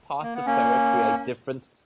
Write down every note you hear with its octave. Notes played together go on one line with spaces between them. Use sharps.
A#3
B3
A#3 C#4